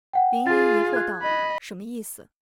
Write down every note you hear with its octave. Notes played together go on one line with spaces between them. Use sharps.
F#5 G5
F4 G#4 A6
F#6 G#6
D#5 B5